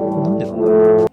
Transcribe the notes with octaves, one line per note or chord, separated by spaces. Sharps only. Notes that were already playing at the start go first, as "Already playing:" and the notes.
Already playing: A2 E3 G3
A2 F3 A3